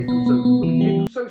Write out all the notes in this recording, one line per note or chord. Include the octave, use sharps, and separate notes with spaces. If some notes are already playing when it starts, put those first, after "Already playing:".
Already playing: B2
B3
B3
B3
E3
G3